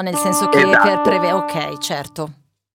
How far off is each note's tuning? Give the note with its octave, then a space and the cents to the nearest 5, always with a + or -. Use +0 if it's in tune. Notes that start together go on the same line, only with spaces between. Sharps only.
D4 +5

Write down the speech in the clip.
nel senso che esatto. per prevedere ok certo